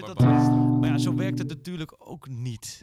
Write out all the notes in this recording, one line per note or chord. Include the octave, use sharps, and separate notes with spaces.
B2 D3